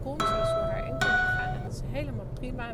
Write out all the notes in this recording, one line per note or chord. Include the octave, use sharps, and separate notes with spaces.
E5
F#5